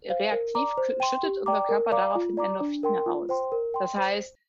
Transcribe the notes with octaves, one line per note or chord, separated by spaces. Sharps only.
C5 F5
A#4
D5 A#5 D6
C5
G5 C6
G4
D5 G5 A#5 D6
A#4
D5 F5 A#5 D6
F4
D5 A#5 D6
D4
A#4 G5 C6
F4
C5 G5 C6
A#4
G5 C6
C5